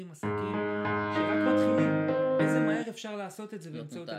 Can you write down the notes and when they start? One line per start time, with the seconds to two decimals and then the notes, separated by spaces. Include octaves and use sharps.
0.23 G#2
0.54 G#3
0.85 G#2
1.15 D#4
1.46 C4
1.78 D#3
2.08 C4
2.39 D#3